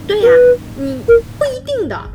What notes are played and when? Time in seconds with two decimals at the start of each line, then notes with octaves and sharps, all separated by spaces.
0.23 A#4
0.27 B4
1.08 A#4